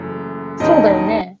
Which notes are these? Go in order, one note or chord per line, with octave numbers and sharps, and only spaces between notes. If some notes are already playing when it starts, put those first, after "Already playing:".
Already playing: F#1 F#2 E3 A3
E1 D#2 D#3 D#5